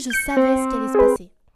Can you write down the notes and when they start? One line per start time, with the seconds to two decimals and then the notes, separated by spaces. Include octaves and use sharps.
0.10 G6 C#7
0.37 C4
0.95 G#4 B4